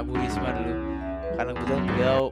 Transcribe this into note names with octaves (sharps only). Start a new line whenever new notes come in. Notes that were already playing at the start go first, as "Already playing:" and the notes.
Already playing: D4
F#2 F#3 F#5
G#2
F#2 C#5
E2
E4
C#4
E5
B4
B3
E2
E2 F#3
F#2
G#1 G#2 B4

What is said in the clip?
Bu Risma dulu. Karena kebetulan beliau